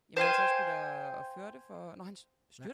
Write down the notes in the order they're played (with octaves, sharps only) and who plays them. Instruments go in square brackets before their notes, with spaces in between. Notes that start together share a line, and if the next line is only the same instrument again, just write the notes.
[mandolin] C5 F5 G5 G#5